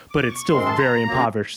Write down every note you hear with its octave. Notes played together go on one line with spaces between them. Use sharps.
D6
C#6
F#2 D#3 G#3 C4 C6
A5
A#5
C#3 F#3 A#3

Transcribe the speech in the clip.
but it's still very impoverished.